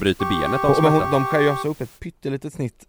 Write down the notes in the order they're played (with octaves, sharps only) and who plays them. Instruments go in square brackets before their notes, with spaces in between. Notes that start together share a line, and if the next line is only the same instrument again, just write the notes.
[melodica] G4 C#6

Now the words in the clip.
bryter benet av och, men smärta hon, de skär ju alltså upp ett pyttelitet snitt